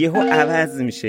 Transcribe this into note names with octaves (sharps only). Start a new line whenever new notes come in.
C4
A#4
F5
A#4